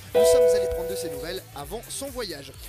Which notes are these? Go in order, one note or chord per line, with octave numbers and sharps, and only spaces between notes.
B4 E5 F#5 G5